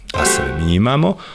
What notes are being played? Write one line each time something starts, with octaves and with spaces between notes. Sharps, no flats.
A3 F#4 G4 C5